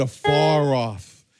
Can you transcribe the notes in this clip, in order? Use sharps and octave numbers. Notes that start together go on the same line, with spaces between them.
G#4